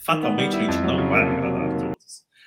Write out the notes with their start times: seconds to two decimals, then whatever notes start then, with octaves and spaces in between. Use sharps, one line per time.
0.08 D#3
0.23 B3
0.38 G3
0.53 E4
0.68 F2
0.84 F#3
0.98 C#3
1.13 A#3
1.28 C3
1.43 F#3
1.57 D#3
1.72 A#3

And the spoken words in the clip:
fatalmente a gente não vai agradar a todos.